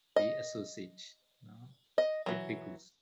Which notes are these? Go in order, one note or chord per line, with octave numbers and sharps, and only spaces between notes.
D#5
D#5
E3 F#3